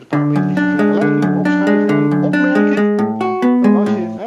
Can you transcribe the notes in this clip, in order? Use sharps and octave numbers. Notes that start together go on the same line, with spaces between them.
D3
F#2
D4
G#3
D3
F#2
D4
G#3
D3
F#2
D4
G#3
G#3
A2
F#4
B3
G#3
A2